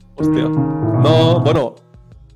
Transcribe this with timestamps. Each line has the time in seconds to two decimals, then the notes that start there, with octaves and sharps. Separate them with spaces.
0.20 D#3
0.57 C#3
0.82 A2
0.94 B2